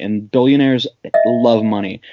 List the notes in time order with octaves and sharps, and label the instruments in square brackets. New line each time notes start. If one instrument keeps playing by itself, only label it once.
[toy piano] D#5 E5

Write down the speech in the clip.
And billionaires love money.